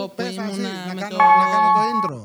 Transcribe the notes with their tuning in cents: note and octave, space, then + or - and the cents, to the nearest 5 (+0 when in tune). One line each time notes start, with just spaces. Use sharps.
A5 -45 C#6 +0